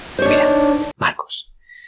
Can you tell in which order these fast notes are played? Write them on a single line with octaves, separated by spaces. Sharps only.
C5 C#5 D4 D#4